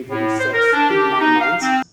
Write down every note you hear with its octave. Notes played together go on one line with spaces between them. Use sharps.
A2
C5
A#4
D4
G4
D#4
F5
C4